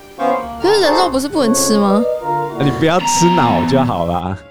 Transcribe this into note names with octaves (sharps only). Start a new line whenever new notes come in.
E3 B3 C#4 C5 F5 C#6
A#3
D3 D#3 A#4 F6
D4 D#4 F#4 G#4 A4 C5
C#2 C4 A4 C#5
B4 D5 D#5
D3 F4 A#4
A#2 D3 E4 F#4
E2 A#5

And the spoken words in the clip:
可是人肉不是不能吃吗？那你不要吃脑就好啦。